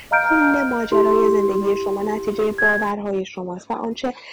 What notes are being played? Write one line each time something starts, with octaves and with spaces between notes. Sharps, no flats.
D#5 F5 A#5 F6 G6 D7
E4 G4 C6
G#6